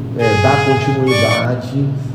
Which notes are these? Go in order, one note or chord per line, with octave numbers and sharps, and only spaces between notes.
G#4
D5 C#6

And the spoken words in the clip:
é, dar continuidade